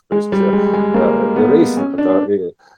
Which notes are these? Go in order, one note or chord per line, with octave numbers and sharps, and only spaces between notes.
G#3
G3
G#3
G#3
A#3
B3
C#4
D4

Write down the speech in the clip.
То есть э, э, это, э,